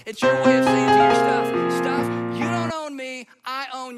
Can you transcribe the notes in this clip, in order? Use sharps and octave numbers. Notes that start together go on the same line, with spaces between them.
C3 C4 C5
C4 C5
C3 G#4 G#5
G#4 G#5
F5
A#3 G#4 G#5
F3
A#2
A#2